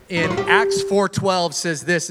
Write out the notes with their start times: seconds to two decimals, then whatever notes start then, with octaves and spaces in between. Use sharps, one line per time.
0.17 D#4
0.24 F#3
0.31 F4
0.37 G4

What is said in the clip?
In Acts 4:12 says this.